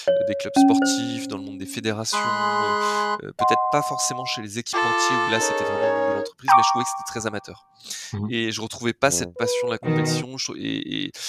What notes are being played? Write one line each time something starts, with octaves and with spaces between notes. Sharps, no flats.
C#5
C#4
C5
G#3 G#4 B5 C6 F#6
D#5 F#5 C6
F4 A4 D6
C#4 D#4 G#4 A#4
C#5
G5 A#5 C#6 D6
F2
B4
B2 D#3